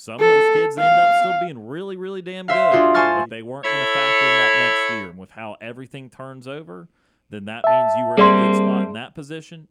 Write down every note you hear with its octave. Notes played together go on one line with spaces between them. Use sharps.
A4
F5
C5 E5 F5
D4 F4 F#4 G#4 C5
C5 G#5 A5 C#6 F6 A6
E4 A4 C#5
E5 A5
G3 A#3 C4 G#4 D5 C6